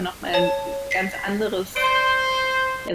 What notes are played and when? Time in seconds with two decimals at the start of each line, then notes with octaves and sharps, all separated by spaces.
0.34 C#5 A5
0.91 B6 C7
1.76 C5 D5 D7